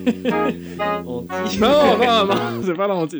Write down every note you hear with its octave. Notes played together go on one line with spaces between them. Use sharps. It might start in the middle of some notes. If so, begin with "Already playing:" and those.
Already playing: F#2
F2 A#3 D#4 G#4
G#3 C#4 G#4 D#5
F#2 F#3 C#4 F#4
B3 F#4 C#5
A#2 B3 F4 G#4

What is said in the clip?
Anti. non, non, non, c'est pas la.